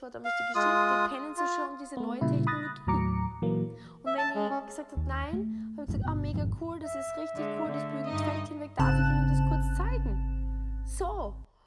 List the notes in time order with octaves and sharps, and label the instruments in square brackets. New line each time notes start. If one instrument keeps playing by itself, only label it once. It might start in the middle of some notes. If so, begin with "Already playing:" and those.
[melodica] F5
G#3 F4 D#6
F4
[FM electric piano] A3 B3
A#2 C#3 G3 E4
B5 D#6 F#6 A6 A#6
D#2 A2 F#3 A#5 D6 C#7
A#2 E3 F#3 A#3
[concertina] E5
A5
G#3
C#4
[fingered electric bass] D#2
A3
G#1 F#2 A2
G1 B2
G#1 F2 G#2
[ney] E5
[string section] D3 G#3
D3 A3
G2 D#4 D#5
[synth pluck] G#1 C#3 C4 A5 F#6 E7